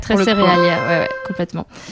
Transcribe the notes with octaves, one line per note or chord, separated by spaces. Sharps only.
E6
E6
C6
C5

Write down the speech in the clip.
Très céréalière, ouais, ouais, complètement.